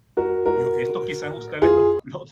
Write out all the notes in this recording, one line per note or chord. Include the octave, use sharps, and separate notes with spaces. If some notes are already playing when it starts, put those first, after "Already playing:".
F#4 A#4
F#4 A#4
F4 G#4